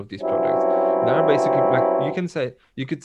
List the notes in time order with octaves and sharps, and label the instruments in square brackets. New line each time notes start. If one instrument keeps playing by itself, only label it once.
[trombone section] G2 F#3 C4 C#4 E4